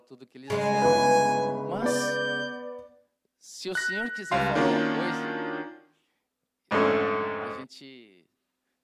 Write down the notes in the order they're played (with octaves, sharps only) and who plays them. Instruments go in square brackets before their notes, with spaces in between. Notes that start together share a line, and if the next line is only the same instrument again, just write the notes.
[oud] C#3 G#3 [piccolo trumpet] G#5
[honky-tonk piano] G1 B4
[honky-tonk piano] B3 D5 [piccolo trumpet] G6
[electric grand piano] F#6 A#6
C#2 G3 F5 C6
D#3 A#3 C#4 D4 F4 F#4
[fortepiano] F2 G#2 D3 A3 C#4